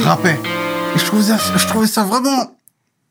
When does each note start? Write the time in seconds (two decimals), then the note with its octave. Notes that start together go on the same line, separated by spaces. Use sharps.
0.13 A2 E3 D#4
0.46 F3 D4 E4 C5
1.40 F#2 D5 D#5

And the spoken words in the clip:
rapper. Et je trouvais ça, je trouvais ça vraiment